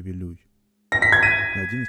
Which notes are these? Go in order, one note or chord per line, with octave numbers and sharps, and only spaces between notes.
A#6
B6
G#6
D#7